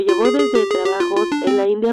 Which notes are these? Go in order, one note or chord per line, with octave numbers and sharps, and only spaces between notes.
F4
G#4
G#4
G4
G#4
G4
F4
F4
D4
C4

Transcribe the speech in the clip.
llevó desde trabajos en la India